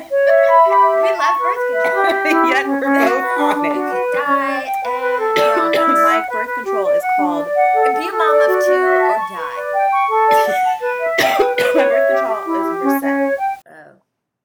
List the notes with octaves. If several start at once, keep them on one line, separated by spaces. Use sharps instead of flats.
C#5
E5
B5
G4
E5
A5
C#6
B4
B4
E5
G4
G4
E4
G4
C#4
C#4
F#4
B4
D4
D4
F#4
B4
D5
C#4
D5
G5
B4
B4
A4
D5
E4
E4
D5
F#5
B4
B4
G4
D5
F#5
D4
D5
F#5
A4
A4
A4
D5
F#4
F#4
E5
A5
C#6
B4
D5
G5
C#6
A4
D5
F#5
A5
B4
E5
G5
B4
B4
C#5
E5
G4
G4
E4
G4
C#4
C#4
C#5
G5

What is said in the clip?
We love birth control. Yet we're both on it. you could die and we're on it. My birth control is called be a mom of two or die. my birth control is Mircette. Oh.